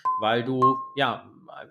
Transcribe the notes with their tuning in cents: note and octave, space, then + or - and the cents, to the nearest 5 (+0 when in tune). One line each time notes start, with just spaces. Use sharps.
C6 -35
C6 +35